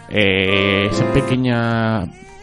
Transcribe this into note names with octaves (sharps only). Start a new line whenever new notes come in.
D#4 C5 D5
A2 G3 C4 E4 F4 G#4 C5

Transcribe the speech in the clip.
eh, esa pequeña